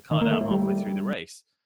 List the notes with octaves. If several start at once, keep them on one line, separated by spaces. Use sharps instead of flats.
D#3
A#3
A3
A2
G3